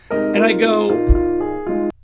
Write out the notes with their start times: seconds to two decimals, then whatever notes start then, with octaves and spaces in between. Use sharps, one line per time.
0.10 C3 G#3 D#4 A#4 D#5
0.36 F4 A#4
0.63 F4
0.89 A#2 A#3 D#4 F4
1.15 F4
1.40 G#4
1.67 G#3 D#4 F4